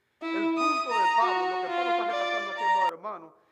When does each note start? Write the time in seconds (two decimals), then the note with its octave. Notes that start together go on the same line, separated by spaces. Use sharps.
0.22 E4
0.57 D#6
0.91 A#5
1.23 F#4
1.68 F4
2.10 D5
2.58 A#5